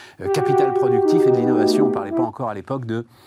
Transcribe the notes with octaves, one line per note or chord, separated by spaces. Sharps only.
G4
F#4
G4
G4
F#4
D#4
B3
A3
G4
E4